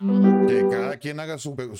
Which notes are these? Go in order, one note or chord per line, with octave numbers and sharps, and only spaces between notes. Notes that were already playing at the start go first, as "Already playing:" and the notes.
Already playing: G3
B3
G4
G3